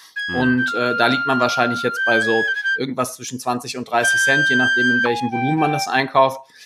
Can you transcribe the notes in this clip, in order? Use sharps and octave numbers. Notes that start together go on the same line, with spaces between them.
G#6
G6
G6
F6
G6
G#6
G6
G#6
G6
G6
G#5
G5
G5